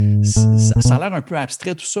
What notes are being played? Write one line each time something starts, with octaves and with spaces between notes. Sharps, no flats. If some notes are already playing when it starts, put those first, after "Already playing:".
Already playing: G#2
A2
A#2
B2